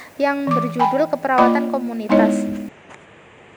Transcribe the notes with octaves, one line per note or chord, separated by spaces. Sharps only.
E3 D6
G5 G#5 B5
A#3 F4 D5 D#5 B5 D6
G#3 B3 D#4 E4 C#5 D#5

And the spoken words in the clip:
yang berjudul keperawatan komunitas.